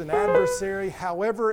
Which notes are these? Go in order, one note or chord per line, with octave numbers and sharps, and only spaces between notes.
G#4
C5
B4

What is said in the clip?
an adversary, however,